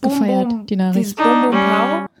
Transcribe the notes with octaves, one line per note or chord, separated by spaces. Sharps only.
D4 D#4
G3 C#4